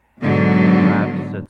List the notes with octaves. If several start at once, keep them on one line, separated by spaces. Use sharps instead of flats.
G#2 B2 D3 F#3